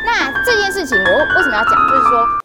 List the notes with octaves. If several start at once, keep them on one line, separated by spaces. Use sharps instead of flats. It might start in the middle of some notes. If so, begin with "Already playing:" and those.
Already playing: A6
G#6
G6
G6
A6
G#6
G6
F#6
F6
F6
E6
D#6
E6
D#6
D6